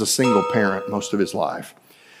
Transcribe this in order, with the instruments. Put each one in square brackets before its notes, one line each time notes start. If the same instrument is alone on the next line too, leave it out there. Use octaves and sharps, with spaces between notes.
[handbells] B4 A#5 D#6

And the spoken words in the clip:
a single parent most of his life.